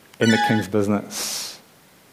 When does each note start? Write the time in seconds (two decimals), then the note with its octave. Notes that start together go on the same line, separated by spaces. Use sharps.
0.22 F#6
0.26 B6
0.30 A6
0.33 G#5
0.37 G#6